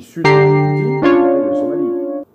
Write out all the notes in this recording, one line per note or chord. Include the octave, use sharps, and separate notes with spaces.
D3 G4 A#5 C7
C#4 D4 F4 C#5